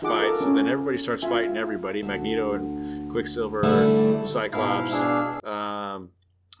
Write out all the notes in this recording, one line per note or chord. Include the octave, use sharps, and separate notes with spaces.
D#4 F4 G#4 F#5 D6
A4 A#4 A5
C#4
F4 E5 G#5
D2
E2 G#2 D3 G3 A3 E4
G#2 B2 E4 F5
B2 D4 G#4 F5 E6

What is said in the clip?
fight. So then everybody starts fighting everybody Magneto and Quicksilver and Cyclops, um,